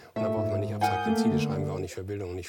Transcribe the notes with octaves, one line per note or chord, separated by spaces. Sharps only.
A#2 A3 E5
G#2
A#4 F#5 G#5 D#6 G6
A3 A#3
D3